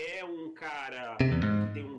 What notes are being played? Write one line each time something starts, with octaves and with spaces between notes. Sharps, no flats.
C3
E2
G#2